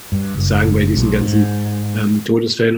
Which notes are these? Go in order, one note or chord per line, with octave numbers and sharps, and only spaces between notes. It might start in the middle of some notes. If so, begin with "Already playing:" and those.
G2
F#1
B1
G#2